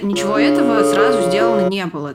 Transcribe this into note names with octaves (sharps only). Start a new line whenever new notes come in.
C#3 F4
D4
F4
A4
A4
F4
F4